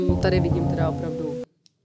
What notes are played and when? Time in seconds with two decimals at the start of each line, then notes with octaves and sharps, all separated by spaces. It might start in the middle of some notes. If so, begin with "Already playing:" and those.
Already playing: C#4
0.08 F2
0.22 C#3
0.36 F2
0.51 C#3 B3
0.65 F2
0.79 C#3